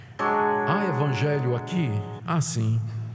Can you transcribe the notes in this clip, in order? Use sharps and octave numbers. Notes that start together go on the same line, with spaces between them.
F#3 G#3 D4 C#5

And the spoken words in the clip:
há evangelho aqui? Ah, sim.